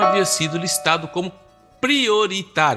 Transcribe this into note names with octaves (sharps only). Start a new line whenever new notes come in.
D5 D#5 F#5 C#6 E6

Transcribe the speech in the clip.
havia sido listado como prioritário.